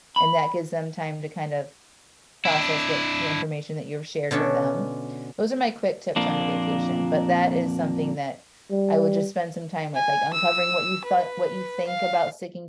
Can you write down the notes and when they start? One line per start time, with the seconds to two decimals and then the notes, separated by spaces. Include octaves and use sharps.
0.16 B5
2.45 D4 E4
4.31 B2 D3 C#4 D4 E5
6.16 F2 A#2 A#3 D4
8.71 G3
9.95 G#5
10.34 E6
11.05 B4
11.87 F5